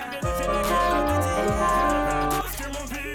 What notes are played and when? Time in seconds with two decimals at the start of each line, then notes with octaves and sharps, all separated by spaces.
0.23 F3 D#5
0.47 G#3 D5
0.69 F4 C5
0.91 D4 G#4
1.14 F3 G4
1.36 G#3
1.59 F4 G4
1.82 D4
2.04 D3